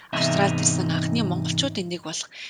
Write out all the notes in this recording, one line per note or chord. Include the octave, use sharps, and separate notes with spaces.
E2 G#2 C3 D#4 E5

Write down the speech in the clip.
Австралид ирсэн анхны монголчуудын нэг болох